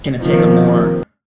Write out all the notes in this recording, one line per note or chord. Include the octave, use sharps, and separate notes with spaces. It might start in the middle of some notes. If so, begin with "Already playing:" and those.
C3 D#3 F3 A#3